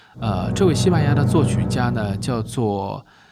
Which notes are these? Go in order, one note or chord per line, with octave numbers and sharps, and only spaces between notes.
A#1 G2 B2 D#3 F#3 G#3